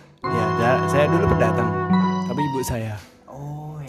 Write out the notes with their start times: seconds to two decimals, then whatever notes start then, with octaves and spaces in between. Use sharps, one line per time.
0.24 G2 E3 F#4 C6
1.90 F#3 B5
2.38 A#5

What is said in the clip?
Ya, da- saya dulu pendatang, tapi ibu saya, Oh, iya.